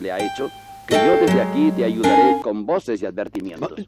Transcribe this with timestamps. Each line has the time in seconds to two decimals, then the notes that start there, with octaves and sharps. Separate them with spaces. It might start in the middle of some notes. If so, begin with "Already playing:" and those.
0.19 G5
0.91 F#4 A4 D5 D#5 F5 G5
1.27 F#3 G#3
2.03 C#4 D4 F4 A#4 F5 G#5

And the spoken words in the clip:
le ha hecho, que yo desde aquí te ayudaré con voces y advertimientos.